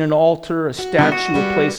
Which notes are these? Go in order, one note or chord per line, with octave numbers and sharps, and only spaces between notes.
F#4
D3 G3 B3 D4 E4 A#4
F#4 D#5
G3 G#3 B3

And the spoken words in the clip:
an altar, a statue, a place